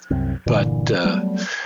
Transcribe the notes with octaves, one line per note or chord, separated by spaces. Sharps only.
C2 F#2 C4
G1 A#2 D3 E3
F#3 G3 A3 B3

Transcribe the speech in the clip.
But Uh,